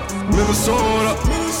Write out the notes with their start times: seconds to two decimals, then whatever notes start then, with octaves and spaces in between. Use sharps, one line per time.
0.10 G3
0.28 G#3
0.45 G#3
0.62 C#4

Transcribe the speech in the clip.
Minnesota.